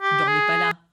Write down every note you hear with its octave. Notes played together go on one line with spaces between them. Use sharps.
G4
G#4